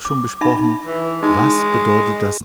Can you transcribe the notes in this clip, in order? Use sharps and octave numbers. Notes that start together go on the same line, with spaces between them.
D6
D#4 E5 B5
E3
G#3 D#4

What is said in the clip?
schon besprochen. Was bedeutet das